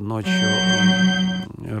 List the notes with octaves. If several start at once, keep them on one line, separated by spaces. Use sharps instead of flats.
F#3 G6